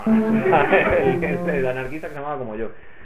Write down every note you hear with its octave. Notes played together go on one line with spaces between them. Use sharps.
A3
G#3
F3
F3